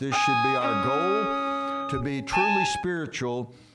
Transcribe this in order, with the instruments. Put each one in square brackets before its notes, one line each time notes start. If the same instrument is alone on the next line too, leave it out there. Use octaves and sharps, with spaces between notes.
[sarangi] G#5 [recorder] D#6
[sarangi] C#4
[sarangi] G#5 [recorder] A5